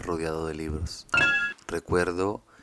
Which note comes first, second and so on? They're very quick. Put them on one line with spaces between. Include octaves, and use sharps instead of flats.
F6 E7 G#6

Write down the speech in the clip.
rodeado de libros. Recuerdo